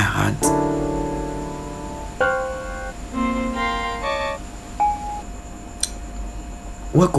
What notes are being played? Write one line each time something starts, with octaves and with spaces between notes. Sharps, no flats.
D3 F#3 C#4 D4 E4 A#4
C5 G5 C#6 F6 F#6
A#3 C4 F4 C5
A#4 F5 G5 C6
C#5 D#5 A5 C#6 D6
G#5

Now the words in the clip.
heart. Work